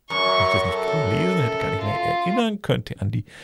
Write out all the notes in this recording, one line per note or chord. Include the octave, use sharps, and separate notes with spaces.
F#2 C#6
A4
F4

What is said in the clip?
wenn ich das nicht gelesen hätte, gar nicht mehr erinnern könnte an die